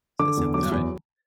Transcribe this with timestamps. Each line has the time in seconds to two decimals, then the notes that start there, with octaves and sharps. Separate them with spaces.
0.19 D3 D6
0.37 E2
0.54 F#3 D6
0.72 E2